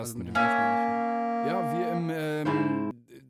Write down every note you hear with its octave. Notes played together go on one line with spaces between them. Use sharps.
A#3 C#4 E5
G#2 E4 C5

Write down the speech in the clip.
also mit dem ersten bin ich fertig. Ja, wir im ähm,